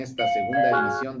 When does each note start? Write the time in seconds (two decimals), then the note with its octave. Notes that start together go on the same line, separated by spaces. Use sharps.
0.18 F5 C#7 F#7
0.53 D5 F5 G#6
0.71 F#4 G#4 G#5 C#6 F6 F#6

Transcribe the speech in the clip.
esta segunda emisión